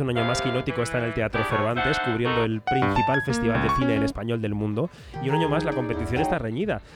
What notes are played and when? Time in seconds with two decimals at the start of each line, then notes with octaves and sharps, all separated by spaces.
0.15 D#2 C3 F5
0.69 E3
1.35 D4 E4 G4 G#4 D5
1.51 A2 C#5
1.76 D4 D#4 C5 E5 F#5
2.25 G#3 A3 D#4 F#4 A4 A#4
2.67 F#5
2.82 G2
2.96 A5
3.14 G#6
3.30 A#3
3.55 C#2
3.69 C#6
3.81 C#4
3.96 C#4
5.14 D#3 G4
5.29 G#4 A#5
5.50 D#4
5.72 D5
5.93 E2 E4
6.16 F#3 D#4 G#4 D#5 G5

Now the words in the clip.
Un año más Quinótico está en el Teatro Cervantes, cubriendo el principal festival de cine en español del mundo. Y un año más la competición está reñida.